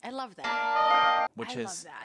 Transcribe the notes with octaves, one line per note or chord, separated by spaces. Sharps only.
A#3 D4
D#5
F5 G5